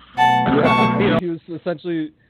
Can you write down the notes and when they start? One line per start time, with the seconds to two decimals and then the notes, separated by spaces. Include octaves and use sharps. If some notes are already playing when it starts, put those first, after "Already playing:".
0.17 B2 F#3 A3 F#5 A5
0.65 A5 C#6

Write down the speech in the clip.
yeah, I mean, he was essentially